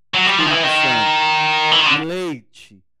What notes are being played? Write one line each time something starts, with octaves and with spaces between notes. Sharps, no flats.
F#3
G3
F3
D#3
E3
D#3
E3
D#3
D3